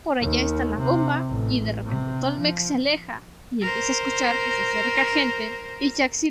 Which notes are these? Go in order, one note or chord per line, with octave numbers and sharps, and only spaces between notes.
D#2
C3
A1
C3
F3
A#4 C5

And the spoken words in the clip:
por allá está la bomba y de repente Tolmec se aleja y empieza a escuchar que se acerca gente y Jaxi